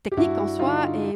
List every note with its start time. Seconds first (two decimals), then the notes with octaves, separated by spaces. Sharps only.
0.12 G4
0.17 G2 E4 F#4
0.59 D3 D#4 F4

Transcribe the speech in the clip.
techniques en soi, et